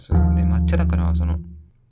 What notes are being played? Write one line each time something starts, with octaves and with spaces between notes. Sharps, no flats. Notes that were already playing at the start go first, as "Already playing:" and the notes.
D#2 F3